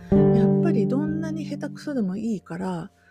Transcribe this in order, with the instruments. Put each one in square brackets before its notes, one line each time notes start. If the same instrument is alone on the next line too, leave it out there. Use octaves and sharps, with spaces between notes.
[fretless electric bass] D3 G3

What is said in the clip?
やっぱりどんなに下手くそでもいいから、